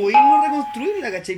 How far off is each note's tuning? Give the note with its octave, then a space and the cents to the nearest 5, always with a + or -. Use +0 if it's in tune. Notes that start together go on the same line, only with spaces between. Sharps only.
G#5 +15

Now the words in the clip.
podéis no reconstruirla, ¿cachai?